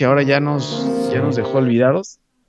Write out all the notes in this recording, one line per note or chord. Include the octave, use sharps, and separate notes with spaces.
D2 D#3
D2 D3
F3 A#3
C4
A#3
C3
C3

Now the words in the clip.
y ahora ya nos, ya nos dejó olvidados.